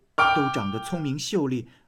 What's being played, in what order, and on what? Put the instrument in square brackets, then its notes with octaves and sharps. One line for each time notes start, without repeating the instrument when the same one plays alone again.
[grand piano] G5 D6 F6